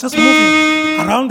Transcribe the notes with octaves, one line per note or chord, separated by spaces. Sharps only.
D#4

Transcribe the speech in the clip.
just moving around